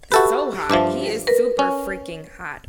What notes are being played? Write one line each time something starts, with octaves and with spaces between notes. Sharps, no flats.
F#4 G4 A4 B4 E5
G2 F3 E5 A5 D6
A#4 B4
C#4